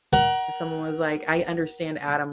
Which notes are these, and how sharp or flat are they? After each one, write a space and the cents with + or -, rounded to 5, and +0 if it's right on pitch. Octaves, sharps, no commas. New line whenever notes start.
A#4 +25 F#5 +20